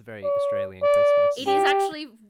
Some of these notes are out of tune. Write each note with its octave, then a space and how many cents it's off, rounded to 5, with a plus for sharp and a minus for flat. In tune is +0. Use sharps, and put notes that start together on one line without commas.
C#5 +35
D5 -25
G4 +5